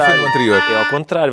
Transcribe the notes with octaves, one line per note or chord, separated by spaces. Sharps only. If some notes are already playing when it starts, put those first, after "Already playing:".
D5
A#5
D4